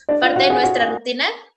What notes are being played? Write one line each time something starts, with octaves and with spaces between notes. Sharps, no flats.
D4 D5
F4 F5
F#4 F#5
G#4 G#5
F#4 F#5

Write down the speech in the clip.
parte de nuestra rutina,